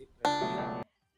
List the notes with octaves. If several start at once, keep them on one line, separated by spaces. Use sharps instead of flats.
C#2 D4
B2 F#3 A3
C#2